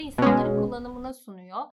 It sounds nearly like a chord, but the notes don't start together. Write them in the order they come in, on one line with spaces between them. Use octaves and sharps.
B2 C#4 G#3